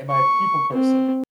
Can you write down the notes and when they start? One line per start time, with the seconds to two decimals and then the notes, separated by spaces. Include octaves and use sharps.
0.11 C#6
0.72 C4